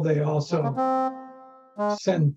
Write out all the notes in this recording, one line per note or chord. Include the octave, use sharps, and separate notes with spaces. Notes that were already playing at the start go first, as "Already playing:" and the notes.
C#3
F3
A#3
C4
G#3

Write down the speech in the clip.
they also send